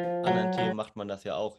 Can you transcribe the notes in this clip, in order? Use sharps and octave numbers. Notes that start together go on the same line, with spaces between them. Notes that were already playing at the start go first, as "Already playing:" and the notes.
Already playing: F3
F#3
F#3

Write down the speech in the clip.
anderen Themen macht man das ja auch.